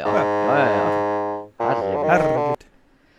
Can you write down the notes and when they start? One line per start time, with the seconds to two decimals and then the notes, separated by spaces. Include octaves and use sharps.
0.05 G#2
1.60 A#2
1.81 G2
1.95 D3
2.03 D#3
2.36 D3